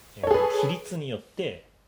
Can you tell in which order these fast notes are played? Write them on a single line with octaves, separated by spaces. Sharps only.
C#5 A4 G#4 B4